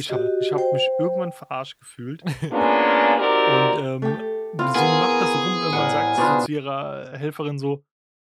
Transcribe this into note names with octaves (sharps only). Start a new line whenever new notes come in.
F#4 G4 D#5
C5 G5
G#3 A#3 B3 C#4 D4 F4
C4 D#4 F#4 G4 A#4 D5
A3 G4
C4 E4 F4
E3 B3 C4 G#4 A#4 B4
A2 G3 A#4 F#5
B2 B3 D4 D#4 F4 B4 C5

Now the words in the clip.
ich hab, ich hab mich irgendwann verarscht gefühlt. Und ähm, sie macht das so rum. Irgendwann sagt sie so zu ihrer Helferin so,